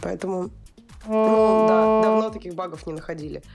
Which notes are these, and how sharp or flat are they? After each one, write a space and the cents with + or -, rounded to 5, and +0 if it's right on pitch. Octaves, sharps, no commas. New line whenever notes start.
A3 -10